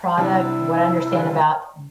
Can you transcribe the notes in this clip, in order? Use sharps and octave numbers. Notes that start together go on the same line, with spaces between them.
C3 G3 D4 E4
D3 G3 D4 F4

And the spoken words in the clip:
product, what I understand about